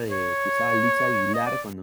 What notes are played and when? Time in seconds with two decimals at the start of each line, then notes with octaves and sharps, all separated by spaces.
0.11 C#5
1.34 D#5
1.46 D5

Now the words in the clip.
de, que usaba Luis Aguilar cuando